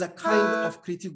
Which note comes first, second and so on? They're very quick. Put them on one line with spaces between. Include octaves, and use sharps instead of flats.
E4 A3 B4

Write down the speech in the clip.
a kind of critique